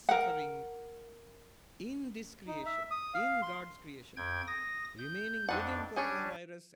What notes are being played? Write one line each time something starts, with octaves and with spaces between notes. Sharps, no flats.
A#4 F#5
D#4
E5
D#6
F5
C6
F2 G5 G#6
D#6 A#6
G6
F2 C4 D4 D#4 F#5
G3 C#4 D4 G#4 C#5